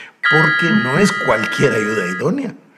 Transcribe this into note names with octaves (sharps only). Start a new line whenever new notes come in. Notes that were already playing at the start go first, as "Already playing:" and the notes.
D#6 F6 G#6 A#6 B6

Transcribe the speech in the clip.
porque no es cualquier ayuda idónea.